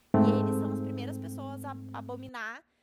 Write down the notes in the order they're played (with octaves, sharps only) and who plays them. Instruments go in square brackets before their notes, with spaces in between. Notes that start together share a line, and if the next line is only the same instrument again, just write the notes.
[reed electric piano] G#2 A3 C4